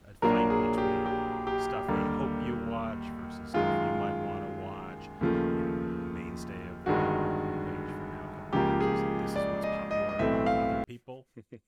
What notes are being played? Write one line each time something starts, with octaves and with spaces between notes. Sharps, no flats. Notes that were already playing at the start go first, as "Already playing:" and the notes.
A#1 A#2 F#3 A#3 D4 A#4
G#4
G4
G4
G4
D#2 D3 G3 A#3
F#2 D#3 G#3 F4
D#2 C#3 F3 A3
G1 G2 D#3 G#3 F#4
C#2 C#3 F3 A#3 G4
G#4
D5
D#5
D#5
D#5
B1 A2 E3 A3 C4 E5
F5